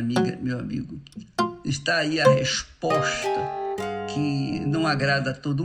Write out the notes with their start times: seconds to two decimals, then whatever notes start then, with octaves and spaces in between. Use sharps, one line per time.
0.16 F#3
1.39 F4
2.25 C5
2.90 C3 A#3 D#5
3.22 A3 G4 G#5
3.78 G2 G#3 F5 F#5
4.51 D#1 D#3 G3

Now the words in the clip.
amiga, meu amigo, está aí a resposta que não agrada a todo